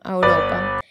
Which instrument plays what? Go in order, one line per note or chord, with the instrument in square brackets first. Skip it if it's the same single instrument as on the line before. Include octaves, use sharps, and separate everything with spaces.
[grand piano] G1 B4 D5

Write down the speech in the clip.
a Europa.